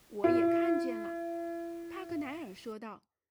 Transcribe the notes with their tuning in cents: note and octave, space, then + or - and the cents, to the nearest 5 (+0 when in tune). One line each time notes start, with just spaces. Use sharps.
E4 +40